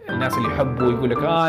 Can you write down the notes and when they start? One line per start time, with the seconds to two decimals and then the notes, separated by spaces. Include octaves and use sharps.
0.09 G2 E3 G3 G6
0.21 E6
0.33 C6
0.44 E2 D3 G3 D6
0.80 C2 C3 A3 E6
1.16 D3 A3 D6